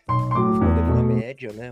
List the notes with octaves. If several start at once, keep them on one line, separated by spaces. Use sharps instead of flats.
B1 C6
C6
A2 F#3 D6
E2
B2 A3